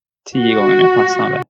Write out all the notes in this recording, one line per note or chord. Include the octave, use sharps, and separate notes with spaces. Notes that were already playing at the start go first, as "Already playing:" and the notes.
F#4